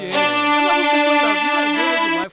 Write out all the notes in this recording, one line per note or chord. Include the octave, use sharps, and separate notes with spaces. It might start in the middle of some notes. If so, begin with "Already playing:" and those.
D4
E4